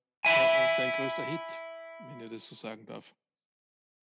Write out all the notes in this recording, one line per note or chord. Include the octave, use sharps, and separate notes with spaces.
E4 E5 G#5